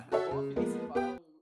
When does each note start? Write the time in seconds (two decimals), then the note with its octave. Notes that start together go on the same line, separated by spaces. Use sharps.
0.12 F#4 A4 C#5 E5
0.31 C#3
0.56 F3 G#3 A#3 B3
0.95 B3 G4 G5